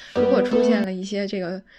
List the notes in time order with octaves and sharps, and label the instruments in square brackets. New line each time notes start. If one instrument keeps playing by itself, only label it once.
[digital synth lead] G3 [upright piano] B3
[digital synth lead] A3 [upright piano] B3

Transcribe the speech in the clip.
如果出现了一些这个